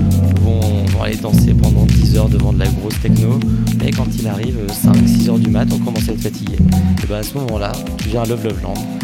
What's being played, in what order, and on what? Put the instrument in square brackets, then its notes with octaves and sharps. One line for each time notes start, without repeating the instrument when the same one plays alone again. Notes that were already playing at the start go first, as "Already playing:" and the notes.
Already playing: [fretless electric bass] F#2 D3 F#3 A3
C2 A#2 F3 A#3
A#2 F3 A3
A#2 F#3 A#3
F2 D3 F#3